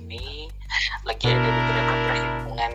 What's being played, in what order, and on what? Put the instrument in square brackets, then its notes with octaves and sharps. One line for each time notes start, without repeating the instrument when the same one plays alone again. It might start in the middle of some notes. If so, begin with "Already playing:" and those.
[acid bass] B2 [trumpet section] D4 E4 A#4